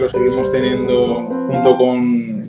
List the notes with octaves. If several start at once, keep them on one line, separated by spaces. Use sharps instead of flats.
G3 B4
G3 C5
G#3 B4
B3 G#4
F3 B4
C4 B4
F3 F5
G5